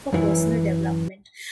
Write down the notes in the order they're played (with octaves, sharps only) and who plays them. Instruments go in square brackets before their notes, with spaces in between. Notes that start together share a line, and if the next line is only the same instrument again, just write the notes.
[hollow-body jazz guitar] F#2 E3